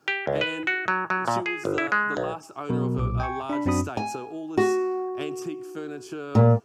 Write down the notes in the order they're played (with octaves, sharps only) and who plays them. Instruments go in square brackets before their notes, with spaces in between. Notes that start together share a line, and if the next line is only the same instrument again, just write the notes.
[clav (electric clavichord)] G4
C#2
B4
F#4
F#3
F#3
A#2
G#4
G1
E4
G#3
B1
[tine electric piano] B2 F#3 A#4
B1 A#2 D6
G5 G#5 C#6
D4 B5
F#2 C4 D4 F#4 B5 D#6
[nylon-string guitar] G#5
F#4
A#2